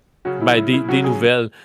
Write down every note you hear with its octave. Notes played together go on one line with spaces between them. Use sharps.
C#3 F#3 C#4 F#4
E4
E4
E4
C#3 F#3 C#4 F#4
G#4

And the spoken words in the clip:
ben, des, nouvelles,